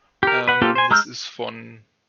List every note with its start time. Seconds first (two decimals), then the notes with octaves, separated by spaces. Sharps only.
0.23 G4 A#4
0.48 B4 F#5
0.62 A#3 C4 F4 G4 A4
0.75 C5 G#5
0.91 G#3 A#5 E6 F6 G6